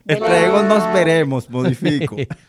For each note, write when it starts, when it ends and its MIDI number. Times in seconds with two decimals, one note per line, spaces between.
0.21 1.00 50
0.21 1.19 57
0.21 1.00 66
0.21 1.00 69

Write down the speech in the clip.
entre nos veremos, modifico.